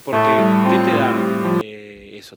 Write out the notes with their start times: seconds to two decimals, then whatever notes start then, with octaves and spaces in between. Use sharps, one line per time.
0.13 A2 A3
0.38 G3
0.65 C4 F4
0.92 A2
1.18 G4
1.45 F3